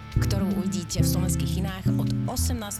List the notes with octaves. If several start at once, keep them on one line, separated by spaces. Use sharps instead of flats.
C#2 G#2 B2
G3 G#3
D#2 C3 E3 C4
B2 G#3 C4 C#4
E2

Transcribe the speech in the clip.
ktorú uvidíte v slovenských kinách od 18.